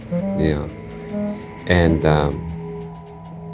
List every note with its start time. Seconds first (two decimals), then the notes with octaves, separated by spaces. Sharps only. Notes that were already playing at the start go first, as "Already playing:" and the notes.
0.11 F3
0.21 G3
1.09 G#3
1.87 G3
2.01 D3
2.06 D#3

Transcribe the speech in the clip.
yeah. And um,